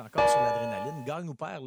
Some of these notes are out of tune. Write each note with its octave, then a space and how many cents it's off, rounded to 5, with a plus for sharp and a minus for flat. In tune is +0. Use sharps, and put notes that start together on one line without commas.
A#4 +35 D5 +0 G#5 +35